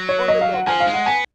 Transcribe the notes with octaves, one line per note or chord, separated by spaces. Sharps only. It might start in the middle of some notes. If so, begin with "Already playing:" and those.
Already playing: F#3
C#5
D#5
F5
F#5
F3 G#5
F5
G#3
F#5
B3 G#5